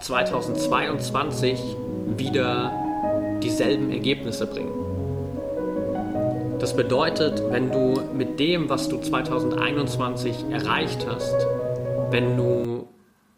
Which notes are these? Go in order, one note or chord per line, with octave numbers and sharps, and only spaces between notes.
F#3 D#5
D#3 B4
B3 C#5
G#3
B2
G#3
B2
B3
G#2
F#3
G#2
F#3 F#5
C#3 F#5
D#4 G#5
D#4 G#5
G#2 D#5
D#4
D#4
G#3
C#3
G#3
C#4
G#3
B3
F#2
C#3
B3
D#4 C#5
F#3 B4
G#2 C#5
G#2 F#5
B2 D#5
B2 B4
C#4 B4
C#4 B4
G#3 B4
G#2 D#5
G#3 C#5
G#3 F#5
D#3 D#5
D#4
B3
D#3
D#3
C#4
D#3
D#3
D#4 B4
B2
B2
B2
B3
D#4
C#3
F#3
B2 G#4
B2 B4
B2 C#5
C#5
B3 B4
B2 D#5
B2
C#5
B2
B4
B2
G#2 C#5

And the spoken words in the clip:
2022 wieder dieselben Ergebnisse bringen. Das bedeutet, wenn du mit dem, was du 2021 erreicht hast, wenn du